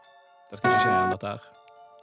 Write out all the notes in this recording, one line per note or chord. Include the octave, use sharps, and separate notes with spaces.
F#4